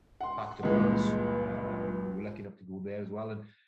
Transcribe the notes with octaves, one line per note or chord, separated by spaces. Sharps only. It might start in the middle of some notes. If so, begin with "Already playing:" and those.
F#5 C6
C#2 G2 A#2 E3 G#3